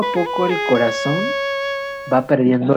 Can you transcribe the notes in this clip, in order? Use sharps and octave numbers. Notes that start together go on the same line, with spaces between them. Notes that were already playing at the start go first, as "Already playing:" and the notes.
B4
G#4
B4
G#4
C#5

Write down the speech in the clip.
a poco el corazón va perdiendo